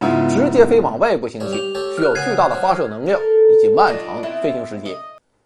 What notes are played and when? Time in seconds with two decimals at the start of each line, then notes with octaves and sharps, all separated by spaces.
0.01 G#2 C#3 B3 E4 F4
1.40 G2 G3 C#5
1.53 G4 F7
1.75 G4 A4 C#5
1.98 F6 F#6
2.15 C#3 B3 G#4 G#6 C7 D#7
2.51 F3 F#3
3.06 A4 A#4
3.87 F#3 D4 D#4 F4
4.23 B3 C4 E4
4.85 D#5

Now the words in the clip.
直接飞往外部行星需要巨大的发射能量以及漫长的飞行时间。